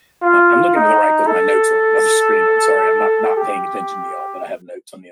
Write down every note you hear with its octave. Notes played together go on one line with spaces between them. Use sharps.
F4
D#4
A4
G4